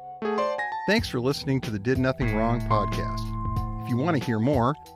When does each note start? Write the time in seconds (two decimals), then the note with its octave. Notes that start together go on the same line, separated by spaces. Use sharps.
0.22 A3 G#4
0.38 C5 D5 C6
0.58 G#5 A#6
0.72 A5
2.21 D#1 A2
2.71 C6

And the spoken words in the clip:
Thanks for listening to the Did Nothing Wrong podcast. If you want to hear more,